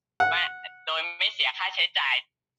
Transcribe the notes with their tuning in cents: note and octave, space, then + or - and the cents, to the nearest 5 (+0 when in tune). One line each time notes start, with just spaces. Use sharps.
F#5 -10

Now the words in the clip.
ว่าโดยไม่เสียค่าใช้จ่าย